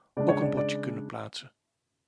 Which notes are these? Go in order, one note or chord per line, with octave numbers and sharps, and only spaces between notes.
C#3 G#3 D4 D5
C#5
D5
D5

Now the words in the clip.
ook een bordje kunnen plaatsen.